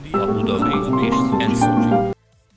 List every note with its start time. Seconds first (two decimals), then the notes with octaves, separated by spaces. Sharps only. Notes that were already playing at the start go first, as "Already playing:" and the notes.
0.14 G3 E6
0.28 A2
0.43 A#3
0.59 D4 E6
0.73 G3 D6
0.88 C3
0.93 C6
1.02 A#3
1.12 C6
1.18 C3
1.32 G3 A5
1.47 A#2
1.61 D4 G5
1.77 A#2
1.91 G3 F5